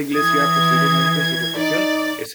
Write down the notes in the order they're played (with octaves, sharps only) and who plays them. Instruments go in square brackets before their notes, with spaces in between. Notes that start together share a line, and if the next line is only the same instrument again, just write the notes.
[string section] E3 G#6 [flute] D#6
[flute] D#4 [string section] D5